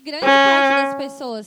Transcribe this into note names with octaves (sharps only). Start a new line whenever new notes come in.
C#4